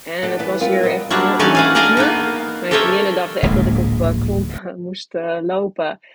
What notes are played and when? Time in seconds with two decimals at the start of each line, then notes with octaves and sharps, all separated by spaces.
0.23 A3 B3 D4 G4 A4
0.39 E3 B3 B4
0.60 G3 B3 C4 E4 F4 A#4
0.83 F#3 D4 D#5
1.10 F#3 G3 A#3 D4
1.39 E3 C#4 D#4 D5 G#5
1.55 F#4 F5 G#5
1.75 D4 G#4 A#4 D5 D#5 F5
1.97 A#3 B3 D#4
2.71 G4 A4 A#4 C5 C#5 E5
3.43 D1 A#1 A2 G#3